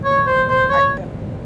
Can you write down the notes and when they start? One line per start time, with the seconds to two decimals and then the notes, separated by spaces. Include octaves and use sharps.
0.05 C#5
0.27 C5
0.49 C5
0.70 C#5